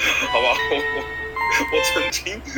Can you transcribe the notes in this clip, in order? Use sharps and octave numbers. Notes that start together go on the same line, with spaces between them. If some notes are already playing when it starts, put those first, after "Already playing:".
F#5 B5
A4 A#6
A#5 C6 C7
C5 A5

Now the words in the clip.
好不好？我我我曾经